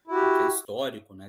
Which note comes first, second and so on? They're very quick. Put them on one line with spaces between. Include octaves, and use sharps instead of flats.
E4 F#4 G4